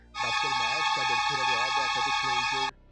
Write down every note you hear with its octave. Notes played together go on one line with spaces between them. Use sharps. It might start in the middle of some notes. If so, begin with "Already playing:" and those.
G#5 A5 C#6 D#6